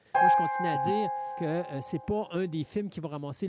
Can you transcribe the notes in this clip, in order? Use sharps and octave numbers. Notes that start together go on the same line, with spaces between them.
C5 G5 G#5